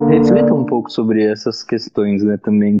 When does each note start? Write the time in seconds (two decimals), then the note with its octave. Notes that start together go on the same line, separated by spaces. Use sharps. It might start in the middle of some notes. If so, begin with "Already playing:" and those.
Already playing: D3 A#3
0.22 D4